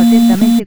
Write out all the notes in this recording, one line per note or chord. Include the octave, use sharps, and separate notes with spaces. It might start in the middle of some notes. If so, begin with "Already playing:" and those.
Already playing: A#3
A#3